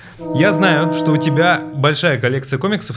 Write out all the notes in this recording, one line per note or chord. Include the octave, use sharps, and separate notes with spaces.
E3 D#4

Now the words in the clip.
Я знаю, что у тебя большая коллекция комиксов.